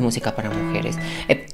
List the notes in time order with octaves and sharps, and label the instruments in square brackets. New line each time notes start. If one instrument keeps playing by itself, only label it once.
[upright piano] C#5
E3
B6